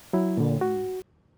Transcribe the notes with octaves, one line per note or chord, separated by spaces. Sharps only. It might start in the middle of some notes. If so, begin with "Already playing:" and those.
F#3 E4
A#2 D3
F#4